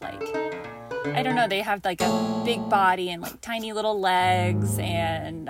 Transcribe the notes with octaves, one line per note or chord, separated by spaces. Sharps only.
G2
A4
D#4
F2
A#2
B4
D3
D#3
A#1 A2 C#5 F5
D#2 G#2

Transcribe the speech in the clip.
like I don't know, they have like a big body and like tiny little legs and